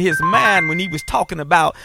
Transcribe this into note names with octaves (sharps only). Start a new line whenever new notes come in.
G6
C6
C#6
G6
C7